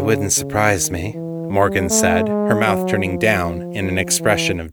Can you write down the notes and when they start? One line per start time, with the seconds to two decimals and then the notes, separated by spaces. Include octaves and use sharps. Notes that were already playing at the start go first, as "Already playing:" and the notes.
Already playing: C#3
0.37 C#3
0.75 D#3
1.13 E3
1.51 G3
1.90 A3
2.27 G#3
2.67 F#3
3.05 F3
3.43 F3
3.80 F3
4.19 E3